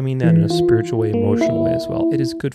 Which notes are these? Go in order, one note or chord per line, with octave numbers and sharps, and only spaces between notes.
E3
F4
A#3
E4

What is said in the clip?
mean that in a spiritual way, emotional way as well. It is good